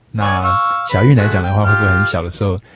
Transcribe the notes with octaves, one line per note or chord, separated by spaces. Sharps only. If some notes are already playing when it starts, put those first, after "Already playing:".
C#5 D5 G#5
F5 C#6 E6
B4
G#3 A3 F#4
G5
F4 G4 F6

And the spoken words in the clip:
那小玉来讲的话，会不会很小的时候